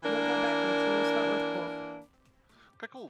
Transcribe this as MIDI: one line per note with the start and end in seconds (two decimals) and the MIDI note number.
0.03 2.00 52
0.03 2.00 58
0.03 2.00 62
0.03 2.00 70